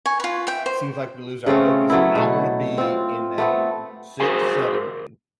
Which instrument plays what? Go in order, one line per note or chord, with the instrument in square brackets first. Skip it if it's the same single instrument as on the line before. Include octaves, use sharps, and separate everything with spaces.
[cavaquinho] G#5 C#6
F4 B4
E5 G5
C5
[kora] C#3 A3 C4 C#4
F#3 A3 B3 E4
B2 A3
C4 F4
A3 B3 C4
[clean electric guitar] F#4 G#4 A#4 C5 F5 G#5